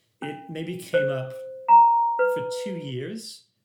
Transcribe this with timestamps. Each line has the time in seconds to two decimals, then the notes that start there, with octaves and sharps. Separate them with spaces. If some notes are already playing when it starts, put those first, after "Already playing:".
0.22 C#4
0.94 C5
1.68 A#5
2.19 B4